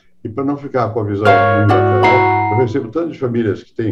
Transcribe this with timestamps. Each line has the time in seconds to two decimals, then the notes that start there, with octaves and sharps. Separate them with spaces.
1.25 G#2 A#4 C5 C#5 F5 C#6 F6
1.69 E4 F#4 D5 F#5
2.03 E4 F#5 A#5 B5 C7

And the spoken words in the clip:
e para não ficar com a visão unilateral, eu recebo tanto de famílias que têm